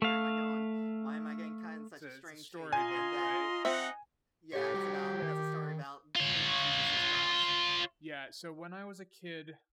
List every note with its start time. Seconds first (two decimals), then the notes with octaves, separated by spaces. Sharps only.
0.02 A3 F5
2.73 F4 D#5 G#5 A#5 C6
3.65 C4 D#4 E5 F#5
4.53 G4 A4 C#5
4.74 G3 F#4
5.22 D#3
6.16 F4 C#5